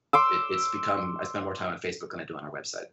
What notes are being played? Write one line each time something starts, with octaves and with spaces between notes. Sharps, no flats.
C6 D6 E6